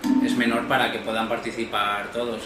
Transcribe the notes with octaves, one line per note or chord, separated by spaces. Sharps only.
G#3 B3 C4 D4